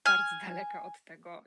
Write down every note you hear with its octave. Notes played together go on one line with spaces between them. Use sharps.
G#5 F6